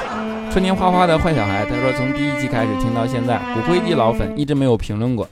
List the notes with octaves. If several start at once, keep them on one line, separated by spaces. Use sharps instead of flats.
A3
D4
D4
D4
D4
C4
B3
A3